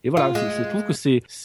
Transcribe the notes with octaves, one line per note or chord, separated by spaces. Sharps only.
F4
G#3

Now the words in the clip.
voilà, je, trouve que c'est